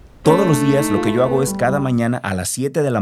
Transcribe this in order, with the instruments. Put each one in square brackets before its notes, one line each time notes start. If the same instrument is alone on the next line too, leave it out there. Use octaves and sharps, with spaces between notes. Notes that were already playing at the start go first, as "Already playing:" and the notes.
[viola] A3 [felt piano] C#4
[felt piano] D4
D#4
F4
E4
B3
G3
G3